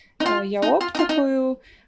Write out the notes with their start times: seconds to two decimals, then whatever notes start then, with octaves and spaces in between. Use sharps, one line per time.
0.20 D#4
0.26 F4
0.62 D#4
0.81 F4
0.95 D#4
0.99 F4
1.09 D#4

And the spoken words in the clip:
Е, я оптикою.